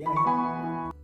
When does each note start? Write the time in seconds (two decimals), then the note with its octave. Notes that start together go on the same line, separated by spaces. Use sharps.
0.05 E3 B5
0.16 C#6
0.25 B3 G#5 B5
0.44 E3
0.63 E3